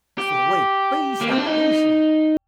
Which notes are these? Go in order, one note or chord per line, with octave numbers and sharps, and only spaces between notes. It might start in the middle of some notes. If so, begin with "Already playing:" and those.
G4
A#3
C4
D4
D#4